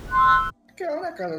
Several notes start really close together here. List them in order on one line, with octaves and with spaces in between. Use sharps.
F#6 C6 E6